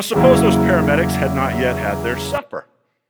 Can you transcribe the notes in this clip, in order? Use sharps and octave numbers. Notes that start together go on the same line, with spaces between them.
E2 C#3 F#3 A#3 E4